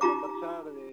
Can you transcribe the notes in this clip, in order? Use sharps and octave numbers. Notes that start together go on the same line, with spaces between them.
D#4 F4 G4 A#5 D6